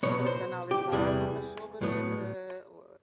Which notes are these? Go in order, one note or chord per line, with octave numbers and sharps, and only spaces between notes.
B2 F#3 B3 C#5
C5
G4
E2 C3 E3 G3 G#4
A2 F#3 B3